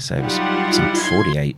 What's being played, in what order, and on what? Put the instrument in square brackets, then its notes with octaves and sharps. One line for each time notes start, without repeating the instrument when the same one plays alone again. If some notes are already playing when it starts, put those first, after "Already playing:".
[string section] F#3 G3 F#5 [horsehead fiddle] D#4 F4
[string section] C6 G#6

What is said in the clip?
to say it was some 48,